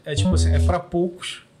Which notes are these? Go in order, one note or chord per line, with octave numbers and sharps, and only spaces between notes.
G2
F#3
E2